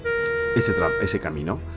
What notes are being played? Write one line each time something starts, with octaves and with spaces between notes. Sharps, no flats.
A#4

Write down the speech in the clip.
ese, ese camino.